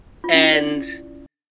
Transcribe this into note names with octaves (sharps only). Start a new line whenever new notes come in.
F4
C#4
E4
D5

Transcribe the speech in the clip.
and